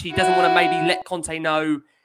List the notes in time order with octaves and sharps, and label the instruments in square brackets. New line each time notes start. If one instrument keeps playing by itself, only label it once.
[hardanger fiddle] E4 F#4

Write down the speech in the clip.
He doesn't want to maybe let Conte know